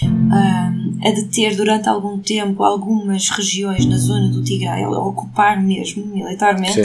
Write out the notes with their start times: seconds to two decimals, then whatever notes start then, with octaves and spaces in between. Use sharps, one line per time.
0.02 C3 F3 A3
3.78 B2 B3 D4